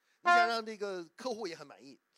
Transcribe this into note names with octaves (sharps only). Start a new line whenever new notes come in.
F4